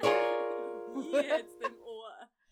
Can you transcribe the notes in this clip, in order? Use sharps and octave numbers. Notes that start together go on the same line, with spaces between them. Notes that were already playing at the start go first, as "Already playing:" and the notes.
F4 G#4 A#4 C#5 D5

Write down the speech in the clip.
Wie jetzt im Ohr?